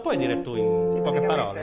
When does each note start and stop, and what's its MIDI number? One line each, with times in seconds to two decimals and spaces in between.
0.10 0.39 53
0.10 0.39 61
0.54 1.45 53
0.54 1.45 69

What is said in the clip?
puoi dire tu in sì, poche parole?